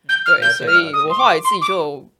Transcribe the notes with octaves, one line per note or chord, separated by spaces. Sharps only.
G6
F6
G6
F6
D#6
C6
D6
C6
D6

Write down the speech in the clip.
对，所以我后来自己就